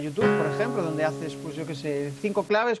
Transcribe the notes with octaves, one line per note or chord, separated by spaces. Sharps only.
C#3 G#3 F#4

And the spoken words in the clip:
YouTube, por ejemplo, donde haces, pues yo qué sé, cinco claves